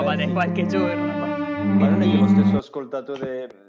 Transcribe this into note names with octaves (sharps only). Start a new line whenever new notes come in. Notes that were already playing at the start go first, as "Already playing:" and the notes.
Already playing: G#2 F3
D4
G#2 G3